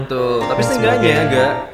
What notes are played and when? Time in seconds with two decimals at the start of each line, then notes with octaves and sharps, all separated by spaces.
0.17 A#2
0.41 C4 D4 A#5
0.63 F5
0.78 F4
1.15 B3 D4 E4
1.37 A#5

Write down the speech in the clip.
Betul. Tapi seenggaknya enggak